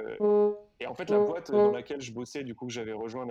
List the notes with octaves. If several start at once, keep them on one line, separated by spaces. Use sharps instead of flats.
G#3
G#3
G#3